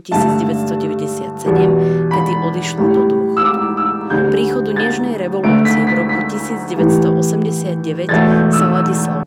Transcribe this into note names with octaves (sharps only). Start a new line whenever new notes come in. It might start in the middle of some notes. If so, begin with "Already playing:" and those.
G2 D3 A3 A5
E2 B2 G3
B5
A2 G3
E6
D6
E6
D2 D3 G3 G6
A6
D2 D3 A3 D7
B6
B6
B6
A2 E3 G3
E2 B2 A3 A6
G6
E6
E6